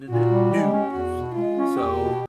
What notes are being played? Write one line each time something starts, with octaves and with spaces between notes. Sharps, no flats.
A#2 F#4
G3
G#3 G4
C#4
E2 F#4
B2
G#3 F4
C#4
E2 G4
B2